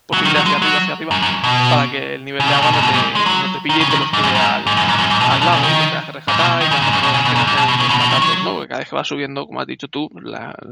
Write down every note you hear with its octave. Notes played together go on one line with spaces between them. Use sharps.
F#3
D#3
F#3
G#3
F#3
F#2
F#2
B2
C#3
B2
C#3
B2
G#2
B2
G#2
G#3
F#3
D#3
C#3
D#3
G#2
F#2
G#2
G#2
F#2
G#2
F#2
G#2
B2
F#2
B2
C#3
D#3
G#2
B2
D#3
C#3
G#2
F#2
B2
C#3
B2
G#2
G#2
B2
B2
C#3
B2
B2
D#3
F#3